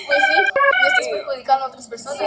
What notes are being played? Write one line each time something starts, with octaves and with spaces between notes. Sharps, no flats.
G5
C#5
F#5